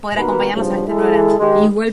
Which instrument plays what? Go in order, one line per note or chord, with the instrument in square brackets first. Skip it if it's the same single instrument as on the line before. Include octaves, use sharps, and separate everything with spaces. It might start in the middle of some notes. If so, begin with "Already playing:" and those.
[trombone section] D#2 D#3 B3 F#4 A#4 B4
E2 G2 C#3 F3 G3
G#3 E4 A4
D#3 G#3 G4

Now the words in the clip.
poder acompañarlos en este programa. Igual